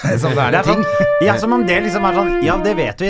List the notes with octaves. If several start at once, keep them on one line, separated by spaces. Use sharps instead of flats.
A4
D5
F4
D#4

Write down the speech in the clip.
Som det er en ting. Sånn, ja, som om det liksom er sånn Ja, det vet vi.